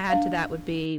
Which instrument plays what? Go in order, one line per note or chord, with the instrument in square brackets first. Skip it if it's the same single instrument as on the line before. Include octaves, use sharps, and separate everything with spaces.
[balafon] D4 F5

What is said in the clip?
add to that would be